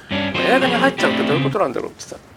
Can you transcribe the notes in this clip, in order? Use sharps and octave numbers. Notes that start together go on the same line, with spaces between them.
G2 C#4 D4
F#3 C4 F4 C5
F3 F#3 A#3 C4 G#4 C#5
A3 C4 D4 E4 G4
C#3 C4